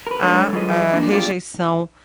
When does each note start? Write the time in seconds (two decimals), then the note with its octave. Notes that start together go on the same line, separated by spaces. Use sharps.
0.07 A#4 B4
0.22 F#2 G#3 A3 D4 A4 C#5
0.53 F#3 F4 G#4 B4 D#5
0.93 A#3 D4
1.12 F4 G4 G#4 D5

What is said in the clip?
a, a rejeição